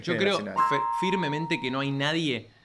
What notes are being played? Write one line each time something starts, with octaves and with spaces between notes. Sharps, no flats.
A#5 C6 E6 G#6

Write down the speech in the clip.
Yo creo firmemente que no hay nadie